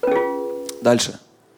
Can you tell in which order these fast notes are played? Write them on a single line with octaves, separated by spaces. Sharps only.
B4 C#4 G#4 F4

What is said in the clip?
Дальше.